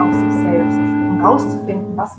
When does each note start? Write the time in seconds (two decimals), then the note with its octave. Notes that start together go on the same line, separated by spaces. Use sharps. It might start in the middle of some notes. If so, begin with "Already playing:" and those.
Already playing: A2 G#3 D4
0.12 A2
0.35 A2
0.57 A2
0.79 A2
1.01 A2
1.24 G#3
1.46 A2
1.69 G#3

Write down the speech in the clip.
auf sich selbst, um rauszufinden, was